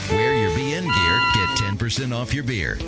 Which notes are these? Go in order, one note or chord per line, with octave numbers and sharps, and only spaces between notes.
A4
B5 F6